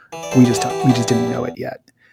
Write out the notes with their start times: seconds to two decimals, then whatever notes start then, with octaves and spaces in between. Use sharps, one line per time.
0.13 E3
0.23 D5
0.31 G2 A4 C5
0.44 G4 B4
0.51 E3
0.57 F#4 A4
0.70 E3 G4
0.80 F#4
0.89 G2 E4 G4
1.08 E2 E4 G4
1.27 E2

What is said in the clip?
We just don't. We just didn't know it yet.